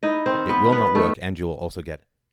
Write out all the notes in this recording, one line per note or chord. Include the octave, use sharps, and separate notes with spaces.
D#4 E4 D#5
C4 C5
D#3
B3 B4
D#3
B3 B4
D#3 A3 A4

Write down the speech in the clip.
it will not work and you'll also get